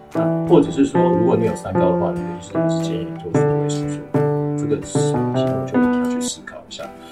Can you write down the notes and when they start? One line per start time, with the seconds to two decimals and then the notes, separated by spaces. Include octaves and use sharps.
0.15 E3
0.95 F3
1.75 F3
2.55 E3
3.35 D3
4.14 D3
4.95 D3
5.14 B2
5.34 C3
5.74 B3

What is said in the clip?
那，或者是说，如果你有三高的话，你的医生还是建议你做缩胃手术。这个题目就你要去思考一下。